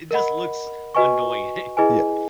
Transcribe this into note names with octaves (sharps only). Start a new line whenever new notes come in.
A#4 D#5 F#5 B5
F#4 B4 D#5 G#5 C#6
E4 G#4 B4 D#5 G#5